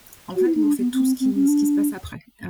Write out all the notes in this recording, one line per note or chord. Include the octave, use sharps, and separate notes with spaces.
F#4
E4
D#4
D4
B3
C4
C4
C#4
D4